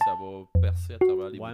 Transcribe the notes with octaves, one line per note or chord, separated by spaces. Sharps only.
A5
F2
F#4